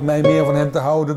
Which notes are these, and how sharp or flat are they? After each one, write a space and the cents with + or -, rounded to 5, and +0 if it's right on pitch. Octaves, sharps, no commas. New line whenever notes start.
C#5 -5